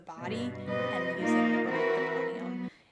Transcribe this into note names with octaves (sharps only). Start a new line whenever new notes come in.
G2 B2
C3 G3 C4 B4 D#5
A#2 A#3 D#4 F4 D#5
E3 C4 F#4 A#4 B4 E5
F#3 B3